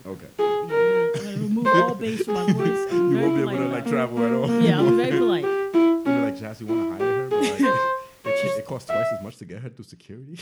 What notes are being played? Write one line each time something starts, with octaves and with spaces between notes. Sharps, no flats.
G#4
A#4
C5
G#4
G4
F4
E4
C#4
A#3
A#3
A#3
F4
F4
G4
E4
C#4
E4
G4
G#4
C5
C#5
E5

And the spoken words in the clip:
About Okay, it. cool, Yeah, I'm gonna I'm gonna remove all bass from my voice. I'm you won't be able to like it. travel at all. Yeah, I'll be very polite. Let me like, Jazz, you want to hire her, but like it, it costs twice as much to get her through security.